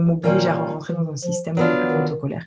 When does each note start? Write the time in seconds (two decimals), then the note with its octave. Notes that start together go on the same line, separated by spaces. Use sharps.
0.24 A#2 D#3 G3 A#3 C#4
0.91 E3
1.24 F3
1.57 E3 F#3 B3 D4 F4
1.91 D#3